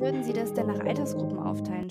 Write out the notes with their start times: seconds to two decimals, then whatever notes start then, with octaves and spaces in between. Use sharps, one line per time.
0.01 D#3 G4
0.29 G3 G#4
0.57 G#2 C5
0.86 D#3 C5
1.14 D#3
1.44 G#2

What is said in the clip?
würden Sie das denn nach Altersgruppen aufteilen?